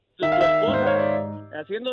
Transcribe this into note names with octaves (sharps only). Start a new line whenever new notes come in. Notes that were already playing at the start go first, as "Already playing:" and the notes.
D#3 E5
F5
E5
G#2
C5
C#5
D5